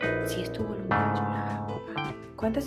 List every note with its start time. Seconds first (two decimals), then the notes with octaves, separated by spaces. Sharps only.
0.01 A#1 D#4 B4
0.91 G#2 C#3 A3 D4
1.96 D3 G5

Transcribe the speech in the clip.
Si es tu voluntad, yo la hago. ¿Cuántas